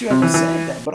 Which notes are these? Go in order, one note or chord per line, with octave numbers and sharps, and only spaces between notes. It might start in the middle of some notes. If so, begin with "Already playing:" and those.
C3
E3
E3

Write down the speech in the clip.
you ever said that, but